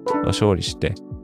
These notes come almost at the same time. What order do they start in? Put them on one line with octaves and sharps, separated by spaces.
B4 A4 D4